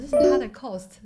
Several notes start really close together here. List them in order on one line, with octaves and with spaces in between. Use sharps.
D5 E5 D4 F#4